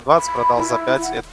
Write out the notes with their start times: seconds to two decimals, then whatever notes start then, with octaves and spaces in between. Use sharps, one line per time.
0.16 B5
0.56 E4
1.02 F#5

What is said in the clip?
20, продал за 5, и это